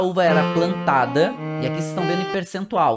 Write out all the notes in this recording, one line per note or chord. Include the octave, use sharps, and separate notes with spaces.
F3 A4
F3
C#4
D#3
G4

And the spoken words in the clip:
uva era plantada e aqui vocês estão vendo em percentual,